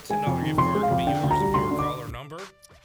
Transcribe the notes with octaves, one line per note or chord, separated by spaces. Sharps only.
G#3 G#5
F2
D#3
F2 C6
G#3
F5
F2
D3 G5
D2
A#5
G3
D2 C6
D3
D6